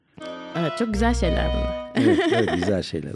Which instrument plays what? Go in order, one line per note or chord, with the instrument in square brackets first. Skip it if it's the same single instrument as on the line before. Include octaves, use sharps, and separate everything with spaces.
[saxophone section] F2 D4 D#4
F4 B4 E5
[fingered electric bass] B1 [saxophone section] A#3
[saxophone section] B3 D#5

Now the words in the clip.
Evet çok güzel şeyler bunlar. Evet, evet güzel şeyler.